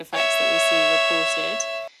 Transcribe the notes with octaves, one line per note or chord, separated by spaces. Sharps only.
C#5 E5